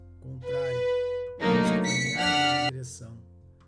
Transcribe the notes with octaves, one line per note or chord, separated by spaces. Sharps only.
B4
D3 F#3 A3 A#3 D#4
B6 C#7
D4 F#5 F6 B6